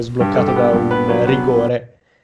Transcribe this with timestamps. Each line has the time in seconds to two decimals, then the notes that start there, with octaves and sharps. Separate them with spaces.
0.20 G2 G4
0.34 G2 A4
0.47 G4
0.56 B3
0.73 G2
0.91 B3 B4
1.09 F#3
1.27 B3